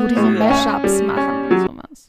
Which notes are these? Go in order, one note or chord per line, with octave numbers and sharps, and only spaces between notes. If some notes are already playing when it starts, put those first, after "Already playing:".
Already playing: B3
A2
C#4
G3
C#4
F#3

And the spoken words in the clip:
wo die oh, so ja. Mashups machen und sowas.